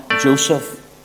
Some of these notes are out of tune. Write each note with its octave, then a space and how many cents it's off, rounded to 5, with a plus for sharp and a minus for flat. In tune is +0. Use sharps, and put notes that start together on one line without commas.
A3 +10 D5 +0